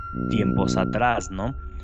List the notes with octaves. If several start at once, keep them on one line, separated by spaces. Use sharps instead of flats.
B1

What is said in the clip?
tiempos atrás, ¿no?